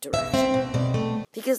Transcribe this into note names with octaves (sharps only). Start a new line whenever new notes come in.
B2 E5
C4 E5
B2
B2 D5
A3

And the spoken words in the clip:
direction. Because